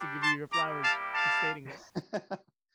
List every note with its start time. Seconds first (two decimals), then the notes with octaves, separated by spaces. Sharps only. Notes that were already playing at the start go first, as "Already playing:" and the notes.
Already playing: G3 D4 G4
0.21 A5 C6
0.52 G3 A#3 E4 G4 A#5 D6
0.83 F5 A5
1.14 F5 A5